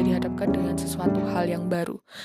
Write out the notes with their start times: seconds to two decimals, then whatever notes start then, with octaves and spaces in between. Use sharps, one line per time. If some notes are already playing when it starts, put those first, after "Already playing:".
Already playing: E2 B2 F#3
0.46 E2 C#3 E3 G3 C#4
1.05 A2 G3 D4